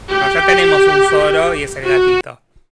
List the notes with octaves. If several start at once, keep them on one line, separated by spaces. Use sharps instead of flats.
G4
F#4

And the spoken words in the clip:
No, ya tenemos un Zoro y es el gatito.